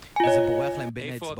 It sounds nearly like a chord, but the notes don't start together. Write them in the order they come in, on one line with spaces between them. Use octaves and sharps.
G#5 F4 D#5 C#5